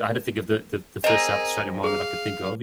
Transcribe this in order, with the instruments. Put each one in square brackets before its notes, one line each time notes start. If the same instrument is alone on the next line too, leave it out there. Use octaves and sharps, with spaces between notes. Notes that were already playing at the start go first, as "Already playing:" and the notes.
[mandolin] C4 A#4 [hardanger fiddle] G#4 [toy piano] D#5
[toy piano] G#4 [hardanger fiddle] F5